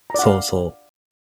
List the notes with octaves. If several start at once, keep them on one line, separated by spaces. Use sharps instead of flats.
D5 F5 F#5 A#5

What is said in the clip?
そうそ